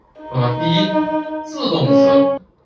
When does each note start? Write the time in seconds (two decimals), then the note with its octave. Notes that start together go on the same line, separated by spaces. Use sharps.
0.21 D#4
1.86 C#4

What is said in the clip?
那么第一，自动词